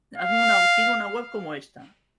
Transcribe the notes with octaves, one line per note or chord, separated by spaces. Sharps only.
F5